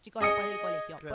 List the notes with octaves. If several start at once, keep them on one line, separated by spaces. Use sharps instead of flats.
G#4 D#5 D#6 C#7